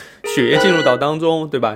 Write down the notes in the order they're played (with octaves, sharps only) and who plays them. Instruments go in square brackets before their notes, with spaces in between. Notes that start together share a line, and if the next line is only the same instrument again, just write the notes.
[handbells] G#4 A#4 A#5
[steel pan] D#4 A#4 [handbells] E4 [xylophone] C5 G5 B5 [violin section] F#6 B6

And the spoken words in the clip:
血液进入到当中，对吧？